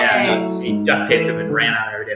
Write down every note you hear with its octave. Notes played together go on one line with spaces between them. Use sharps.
F#3 A3 E4
G#2
E3 A3
D3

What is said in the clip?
Yeah, nuts. he duct taped them and ran out every day.